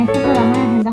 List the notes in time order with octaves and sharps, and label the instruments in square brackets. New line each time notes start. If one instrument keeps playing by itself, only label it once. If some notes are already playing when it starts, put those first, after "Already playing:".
Already playing: [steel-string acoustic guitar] A2
[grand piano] A4 C#5
[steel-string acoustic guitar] C#4
[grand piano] F#4 B4
[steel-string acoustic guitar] A2
A3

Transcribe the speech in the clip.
este programa de Agenda